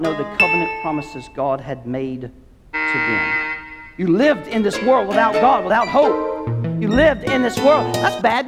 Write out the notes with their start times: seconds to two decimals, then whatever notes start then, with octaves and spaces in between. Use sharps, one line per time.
0.04 G#3
0.40 A4 E7
2.74 D#3
4.23 A4
4.51 A#4
4.73 E4 A#4 C5 C#5
5.11 A2 C4 D#5
5.33 D4 A4 D#5 A5
5.80 B5 B6 D7
6.02 D#4 A4 A#4 C5
6.47 A#2
6.64 E3
6.91 A1 G3 A#6
7.27 F#4
7.57 B3 A4
7.69 A#2
7.94 D#5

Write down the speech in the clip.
know the covenant promises God had made to them. You lived in this world without God, without hope. You lived in this world. That's bad